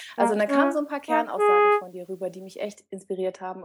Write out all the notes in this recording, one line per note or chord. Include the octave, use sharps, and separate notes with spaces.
A#3
C#4
D#4
G#4